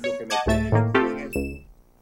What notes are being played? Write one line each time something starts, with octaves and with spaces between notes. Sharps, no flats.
C#5
D#5 F#5 A5 D6 G#6
C2 G#2 A3 E5 A6
A2 D#3 A#3
A3 C4 F4 G4 A4
C#2 E7